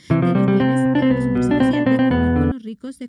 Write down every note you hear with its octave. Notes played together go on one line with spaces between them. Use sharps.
C3 E3
F3
C3 G3
G3
C3 C4
C3
D4
C4
C2 B3
B2
D4
B2 C4
D4
B2 C4
C4
E2 B3
D3